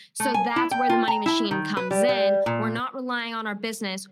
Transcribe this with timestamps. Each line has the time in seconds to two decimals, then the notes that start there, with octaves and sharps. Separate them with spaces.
0.20 A3
0.34 G#5
0.56 E4
0.71 G5
0.89 F4
1.08 A#5
1.26 E4
1.51 D#3
1.77 B4
1.91 G3
2.09 G3
2.46 A#2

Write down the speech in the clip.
So that's where the money machine comes in. We're not relying on our business.